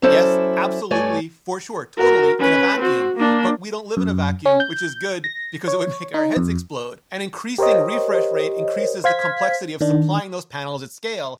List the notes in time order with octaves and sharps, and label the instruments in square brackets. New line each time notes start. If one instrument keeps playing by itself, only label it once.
[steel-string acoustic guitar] F#3 C#4 E4 A4 C5 D5
G2 A3 C#5 D5 G#5
[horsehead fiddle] F#4 A#4
C#4 B4
C4 F#4
A#3 D4
[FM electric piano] F#2
C#4
G6
A#6
C#5
D#4
F2
G4 A#4 C5 C#5 D#5
C5 F5 G#6 B6
D#3 D4